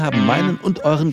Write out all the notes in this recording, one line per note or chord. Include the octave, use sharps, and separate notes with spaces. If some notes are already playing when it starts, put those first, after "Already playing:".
C3
D3